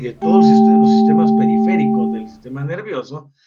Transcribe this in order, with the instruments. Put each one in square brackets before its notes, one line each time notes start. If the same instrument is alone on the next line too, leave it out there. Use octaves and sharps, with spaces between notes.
[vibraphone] A3 G4 G5